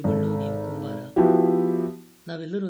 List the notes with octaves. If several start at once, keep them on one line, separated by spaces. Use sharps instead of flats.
G#1 A4
F3 B3 E4 F#4 G4